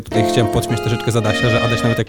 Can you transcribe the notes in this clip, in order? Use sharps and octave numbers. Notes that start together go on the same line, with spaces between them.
F3 A3 D#4
G#4 F6
A#3 C#4 D#5 A6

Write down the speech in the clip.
tutaj chciałem podśmiać troszeczkę z Adasia, że Adaś nawet jak